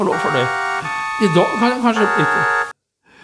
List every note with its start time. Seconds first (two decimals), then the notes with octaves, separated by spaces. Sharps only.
0.12 G4 F5 F#5 A#5 C#6
0.84 A5 C#6 D#6
1.96 G#4 A#4 C#5 F#5 A5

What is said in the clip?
og lov for det. I dag kan jeg kanskje blitt det.